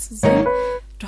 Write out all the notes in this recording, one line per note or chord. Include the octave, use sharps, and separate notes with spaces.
G#2 D#3 F#3 A#3 D#4 C#5
B4